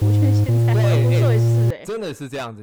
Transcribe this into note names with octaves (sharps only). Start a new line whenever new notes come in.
G#2
A#2